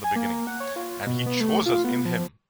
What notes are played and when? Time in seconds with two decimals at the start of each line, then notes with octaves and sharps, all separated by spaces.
0.04 G#5
0.16 A#3
0.47 F#5
0.60 C#5
0.76 F4
1.06 B2
1.26 B3
1.40 A3
1.66 F4
1.84 B3
2.05 F3